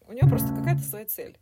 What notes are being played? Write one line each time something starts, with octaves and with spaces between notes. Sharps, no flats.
C#3 A3 C#4